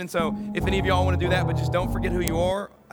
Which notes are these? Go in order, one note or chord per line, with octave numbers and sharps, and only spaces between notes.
G#3
B1 E2 G#2 C#3
F2 C#3
E2 B2 D3 D#3
G1 A#3
C#2 G2 A#2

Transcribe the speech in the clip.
And so, if any of y'all want to do that, but just don't forget who you are.